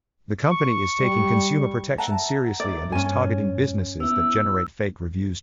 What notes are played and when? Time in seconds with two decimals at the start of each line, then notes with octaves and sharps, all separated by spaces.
0.51 C#6
1.00 G3
1.98 E5 F#5 A5 A#5
2.60 D5
2.92 G2 C#4 G#5
4.00 B3 E4 E6